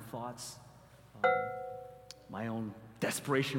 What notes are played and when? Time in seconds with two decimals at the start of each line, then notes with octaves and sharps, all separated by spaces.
1.24 B4 C5 F#5 E6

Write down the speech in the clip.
thoughts, um, my own desperation